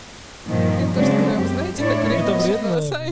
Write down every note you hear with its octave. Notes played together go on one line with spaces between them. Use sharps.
G2 A#2 D#3 F3
C#3 F#3 G#3 C4 D4
F#2 G4
A2 D4 E4 C#5 D5
B3 D#5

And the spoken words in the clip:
А ты им тоже скажи, а вы знаете, так вредно Это вредно, волосами?